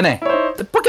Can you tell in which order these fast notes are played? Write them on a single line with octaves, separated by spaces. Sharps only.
E4 C#5 C5 D#4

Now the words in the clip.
né? Porque